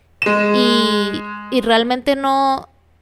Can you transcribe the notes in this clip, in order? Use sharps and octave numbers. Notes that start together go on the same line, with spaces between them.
G#3 E7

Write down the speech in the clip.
y, y realmente no